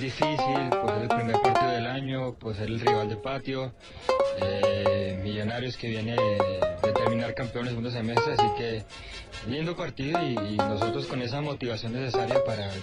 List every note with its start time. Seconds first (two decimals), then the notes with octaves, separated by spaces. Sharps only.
0.22 D#4
0.39 C4
0.55 F3
0.72 G3
0.88 G#3
1.10 A#3
1.34 G#4
1.44 G4
1.55 F4
2.87 G#4
4.09 C5
4.20 C#5
4.41 C#5
4.63 C#5
4.86 C#5
6.18 C5
6.40 C#5
6.62 D#5
6.83 C#5
6.96 C5
7.06 C#5
8.17 A#4
8.39 G#4
10.14 F4
10.37 D#4
10.59 C#4
10.81 F4
12.14 G4
12.31 D#5
12.35 C#5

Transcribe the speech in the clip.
difícil, pues ser el primer partido del año, pues ser el rival de patio. eh, Millonarios que viene de, terminar campeón en el segundo semestre, así que lindo partido y, y nosotros con esa motivación necesaria para